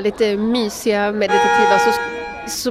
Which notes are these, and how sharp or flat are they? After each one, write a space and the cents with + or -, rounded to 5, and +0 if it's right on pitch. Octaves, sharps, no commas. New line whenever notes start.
A#4 +25 G#5 -10